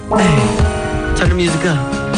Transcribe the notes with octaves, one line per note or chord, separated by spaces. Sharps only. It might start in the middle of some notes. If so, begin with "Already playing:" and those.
G#3 A3 A4